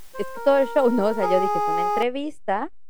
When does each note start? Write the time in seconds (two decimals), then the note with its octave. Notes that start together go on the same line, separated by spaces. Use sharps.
0.14 C5
0.35 A#4
1.22 G#4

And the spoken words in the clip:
es que todo el show, ¿no? O sea, yo dije, es una entrevista,